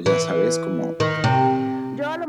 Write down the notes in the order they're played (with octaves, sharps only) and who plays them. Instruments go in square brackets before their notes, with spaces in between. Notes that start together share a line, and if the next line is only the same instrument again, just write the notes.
[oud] E3
D#3
C3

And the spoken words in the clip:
ya sabes, como... Yo a lo